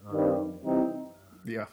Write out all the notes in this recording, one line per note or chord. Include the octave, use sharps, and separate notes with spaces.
G2 D#3 G3 C4 D#4
C3 E3 G3 C4 D#4